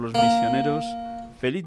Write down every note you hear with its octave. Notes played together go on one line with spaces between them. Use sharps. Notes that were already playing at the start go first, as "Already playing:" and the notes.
A#3